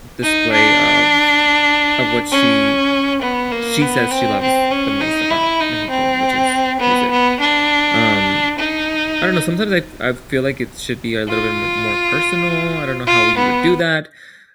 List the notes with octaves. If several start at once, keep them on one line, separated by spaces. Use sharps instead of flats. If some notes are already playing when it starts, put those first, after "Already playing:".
D#4
D4
C#4
B3
A#3
B3
C4
C4
C#4
D#4
E4
D#4
C4
B3
B3
D4
D#4
F4
F4
B3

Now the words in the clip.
display of of what she she says she loves the most about Mexico, which is music. Um, I don't know. Sometimes I I feel like it should be a little bit more- more personal. I don't know how you would do that,